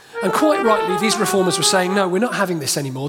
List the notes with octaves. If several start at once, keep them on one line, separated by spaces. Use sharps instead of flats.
A#4
A4
G#4
G4
A#4
A4
G#4
G4
F4
G4
F#4
F#4
G4
G#4
G#4